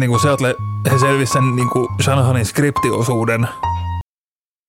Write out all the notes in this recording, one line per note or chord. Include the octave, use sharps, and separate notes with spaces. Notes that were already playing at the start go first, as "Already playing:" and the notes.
G2 C#6
G#2
C#6
C6
C#6
C#6
G2
C6
F2 A#5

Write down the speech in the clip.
niinku Seattle, he selvisi sen niinku Shanahanin skriptiosuuden